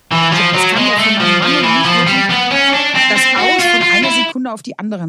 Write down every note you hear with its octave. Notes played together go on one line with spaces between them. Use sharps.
E3
F3
F#3
G#3
A3
F3
F3
E3
F3
G3
B3
C#4
D4
C4
C4
F#4
F4
F4
E4